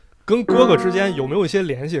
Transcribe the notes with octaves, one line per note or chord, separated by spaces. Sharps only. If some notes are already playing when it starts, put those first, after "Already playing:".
F#3 A#3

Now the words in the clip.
跟哥哥之间有没有一些联系？